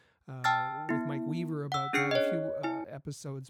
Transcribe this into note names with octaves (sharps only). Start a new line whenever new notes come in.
G5 A5 E6 F6 A6
B3 E4
F#5 E6
C#4 D4 G#4 F6 C7 C#7
C#5 D#5
E4 G#5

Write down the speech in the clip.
uh, with Mike Weaver about that a few uh, episodes